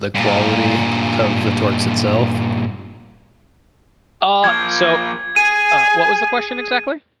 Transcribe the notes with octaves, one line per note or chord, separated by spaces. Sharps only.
G2 A#2
F3 A#3 G#6
G#4 G#5 D#7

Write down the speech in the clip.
the quality of the Torx itself? Uh, so, uh, what was the question exactly?